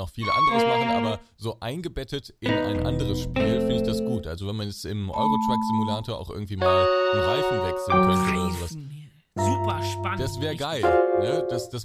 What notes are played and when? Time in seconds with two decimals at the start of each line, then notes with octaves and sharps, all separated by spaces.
0.21 C#6
0.51 A#3
2.46 C#3 E3 B3 D#4
2.75 E1 F3
3.36 A3 C4
5.13 A3 A5 B5
6.62 F#4 C#5 F#5 A#5 D#6
7.90 F#3 A#4 G5 D6
9.36 G2 F4 E5 A#5
10.83 F4 F#4 G#4 C5 D5 F5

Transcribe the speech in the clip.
auch viele anderes machen, aber so eingebettet in ein anderes Spiel finde ich das gut. Also wenn man jetzt im Eurotruck Simulator auch irgendwie mal einen Reifen wechseln könnte Reifen. oder sowas super spannend. Das wäre geil, ne? Das, das